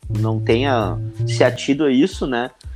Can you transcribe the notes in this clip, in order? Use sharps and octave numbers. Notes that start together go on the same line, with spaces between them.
A2
A#2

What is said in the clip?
não tenha se atido a isso, né?